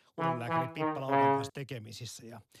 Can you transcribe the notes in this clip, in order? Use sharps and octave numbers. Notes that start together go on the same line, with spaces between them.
E3
E3
D#3
C#3